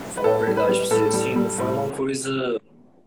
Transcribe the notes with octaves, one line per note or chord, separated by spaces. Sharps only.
B4
A2 A4
G3
B4
G3
A2 A4
G3
G3
A2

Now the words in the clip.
Falar a verdade pra você, assim, não foi uma coisa